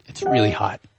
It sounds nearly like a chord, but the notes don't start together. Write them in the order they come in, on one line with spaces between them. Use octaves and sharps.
G4 F#5 D#5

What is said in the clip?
It's really hot.